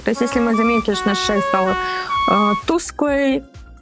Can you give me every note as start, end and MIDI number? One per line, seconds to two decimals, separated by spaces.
0.16 0.51 61
0.53 0.79 86
0.93 1.34 66
1.35 1.64 73
1.65 2.03 66
2.09 2.58 85